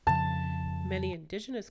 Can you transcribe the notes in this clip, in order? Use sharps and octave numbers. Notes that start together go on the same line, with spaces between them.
F2 C#3 F3 A5